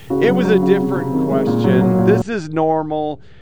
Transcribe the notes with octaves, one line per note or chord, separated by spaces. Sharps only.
C#3 F#4
F#3
F#3
C#3
C3
C3
D#3
G#3
A#2
F#3
F#3
A#2